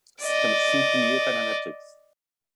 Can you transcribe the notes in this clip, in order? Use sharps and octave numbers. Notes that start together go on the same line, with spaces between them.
D5 D#5